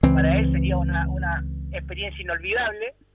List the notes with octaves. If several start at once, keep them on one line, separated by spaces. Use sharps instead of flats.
C#2 E3 C4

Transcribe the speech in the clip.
Para él sería una, una experiencia inolvidable,